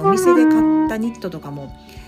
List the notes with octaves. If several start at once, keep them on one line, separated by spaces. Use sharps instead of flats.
G4
F#4
F4
D#4